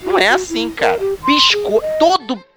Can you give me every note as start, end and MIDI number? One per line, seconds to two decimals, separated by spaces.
0.01 0.21 66
0.29 0.43 66
0.49 0.68 64
0.79 0.97 70
1.00 1.14 67
1.23 1.51 84
1.52 1.78 68
1.81 2.05 75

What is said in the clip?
não é assim, cara. Biscoito. Todo.